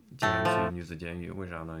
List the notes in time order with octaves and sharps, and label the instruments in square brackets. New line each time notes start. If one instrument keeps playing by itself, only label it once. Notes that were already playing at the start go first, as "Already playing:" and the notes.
[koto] A2 A3
F3